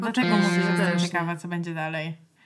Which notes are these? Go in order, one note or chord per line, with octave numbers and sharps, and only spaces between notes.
F3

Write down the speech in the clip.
Dlatego mówię, że jestem ciekawa, co będzie dalej.